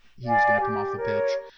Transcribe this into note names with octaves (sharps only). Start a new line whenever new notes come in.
D5 F5 G#5
G4
A#4 C#5